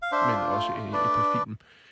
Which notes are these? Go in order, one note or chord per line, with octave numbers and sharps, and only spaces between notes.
F5
D4 C5 E5
F4
A3
A3
D4 B4 D5